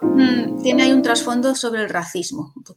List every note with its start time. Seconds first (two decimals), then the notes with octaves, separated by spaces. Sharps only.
0.02 A#2 F3 G#3 C4 D#4 F4
0.71 D4 E4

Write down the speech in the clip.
Mm, tiene ahí un trasfondo sobre el racismo,